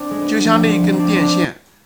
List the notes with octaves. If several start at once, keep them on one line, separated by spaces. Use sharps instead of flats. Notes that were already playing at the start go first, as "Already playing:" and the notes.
Already playing: C4 D4
G#3
B3
G#3
F3
G3
F3
C4
D4
C4
D4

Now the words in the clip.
就像那一根电线，